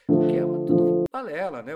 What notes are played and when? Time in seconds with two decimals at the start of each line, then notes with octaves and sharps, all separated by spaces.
0.09 D3 F3 A3
0.69 D3 F3 A3